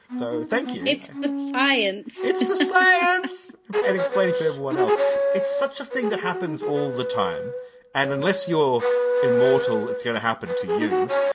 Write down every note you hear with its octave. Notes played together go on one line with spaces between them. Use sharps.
B3
D#4
C#4
B3
C#4
C#4
F#4
G#4
B4
C#5
B4
D#4
F#4
G#4
C#5
B4
G#4
F#4
G#4
F#4
D#4
G#4
B4
C#5
B4
B4
G#4
D#4
F#4
C#5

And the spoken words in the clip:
So thank you. It's for science. It's for science and explaining to everyone else. It's such a thing that happens all the time. And unless you're immortal, it's going to happen to you.